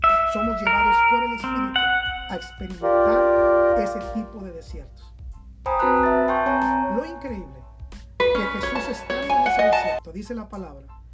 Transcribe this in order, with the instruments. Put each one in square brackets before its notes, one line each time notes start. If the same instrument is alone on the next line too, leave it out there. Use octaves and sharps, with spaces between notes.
[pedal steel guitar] E5
A#4
C4
F#5
[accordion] F4 G4 A#4 D5
[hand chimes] C5 G5 G#5 A#5 B5 D#6
C4 F#4 B4 A5 B5 F#6
E5 A6
G5 A5 C6 C#6 G6
C4 C#5 G#5 A#5
[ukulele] B4
C#4
C#5
A5
C#5
G#5
F#5
D#5
A5